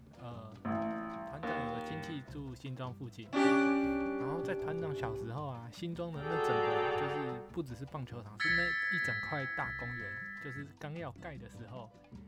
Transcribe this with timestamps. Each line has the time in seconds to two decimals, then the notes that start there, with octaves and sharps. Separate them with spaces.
0.65 A1
1.43 D#2
3.33 C#4 D4 G4
6.18 F#4 G#4 A4 D5 G5 A#5
8.40 E6 G#6 A6 B6 C#7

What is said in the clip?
呃，团长有个亲戚住新庄附近。然后在团长小时候啊，新庄的那整个就是不只是棒球场，是那一整块大公园，就是刚要盖的时候，